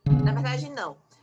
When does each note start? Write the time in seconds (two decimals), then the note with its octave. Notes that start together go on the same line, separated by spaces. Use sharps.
0.06 C#3
0.13 B3
0.19 C#3